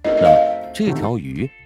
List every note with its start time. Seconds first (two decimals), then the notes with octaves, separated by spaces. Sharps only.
0.05 A3 C4 D#4 F#4 A#4 D#5
0.17 D#5
0.25 F5
0.86 C3 D#3 A3 C4 F#4